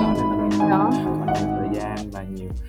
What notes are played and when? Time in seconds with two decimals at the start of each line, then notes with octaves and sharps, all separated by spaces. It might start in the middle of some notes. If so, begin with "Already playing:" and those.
Already playing: G#1 E3 B5
0.16 G#2
0.39 G#2
0.60 G#1 G#5
0.83 G#1
1.06 G#1
1.28 G#2 F#5